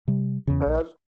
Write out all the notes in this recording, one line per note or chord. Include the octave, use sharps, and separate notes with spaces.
C3 G3
E2 C#3
A#1